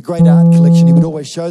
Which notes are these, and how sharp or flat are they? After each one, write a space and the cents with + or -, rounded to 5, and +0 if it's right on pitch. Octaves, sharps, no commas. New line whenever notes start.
E3 +40